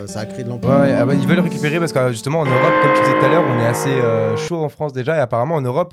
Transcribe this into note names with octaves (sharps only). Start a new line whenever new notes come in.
G3
F3 A#3 C#4 F4 A#4 D5
F#3 A3 A4 A#4
D#3 C5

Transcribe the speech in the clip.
euh, ça a créé de l'emploi. ouais, ah bah, ils veulent récupérer parce que euh, justement en Europe, comme tu disais tout à l'heure, on est assez euh, chaud en France déjà et apparemment en Europe,